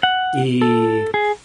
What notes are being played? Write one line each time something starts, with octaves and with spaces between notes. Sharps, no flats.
F#5
A4
G#4